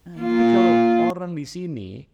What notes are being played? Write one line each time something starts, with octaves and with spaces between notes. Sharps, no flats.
A#3 F4